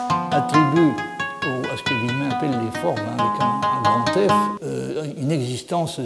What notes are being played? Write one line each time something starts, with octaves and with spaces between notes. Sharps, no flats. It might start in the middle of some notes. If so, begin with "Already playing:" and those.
Already playing: B3
F3
B3
F4
G#4
G#4
C#5
C#5
B4
B4
B4
B3
B3
D#4
D#4
G#3
G#3
G#3
G#3
D#4
G#3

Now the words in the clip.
attribue à ce que Villemin appelle les formes, hein, avec un, grand F, euh, une existence